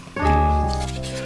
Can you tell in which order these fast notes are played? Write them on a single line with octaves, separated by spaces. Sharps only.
C#5 D4 D#5 G#4